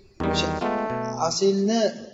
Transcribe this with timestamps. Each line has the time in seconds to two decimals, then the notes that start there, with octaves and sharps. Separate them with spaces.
0.20 E2 D#3 G3
0.61 G#3 A3 B3 F4
0.90 B2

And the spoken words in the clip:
o'sha asilni